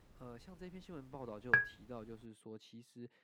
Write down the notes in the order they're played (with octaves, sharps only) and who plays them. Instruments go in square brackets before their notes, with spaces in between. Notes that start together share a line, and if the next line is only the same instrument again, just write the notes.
[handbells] G#6